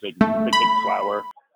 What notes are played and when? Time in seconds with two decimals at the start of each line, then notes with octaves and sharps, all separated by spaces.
0.21 A3
0.53 B5